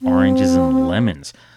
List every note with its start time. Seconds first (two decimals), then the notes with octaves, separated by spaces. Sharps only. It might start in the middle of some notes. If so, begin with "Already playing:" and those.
0.01 C4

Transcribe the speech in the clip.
oranges, and lemons.